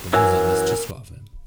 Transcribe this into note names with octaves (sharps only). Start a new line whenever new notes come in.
F#2 E3 F#3 A#4 G#5 E6